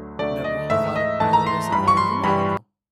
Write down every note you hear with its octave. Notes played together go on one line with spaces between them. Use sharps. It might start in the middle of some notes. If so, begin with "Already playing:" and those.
Already playing: D2 D3 F#3 A3
D2 D3 F#3 A3 D5
D#5
G#2 E3 A3 E5
D#5
G#2 E3 A3 A5
A#5
C6
G2 E3 G3 B5
C#6
C6
G2 E3 G3 B5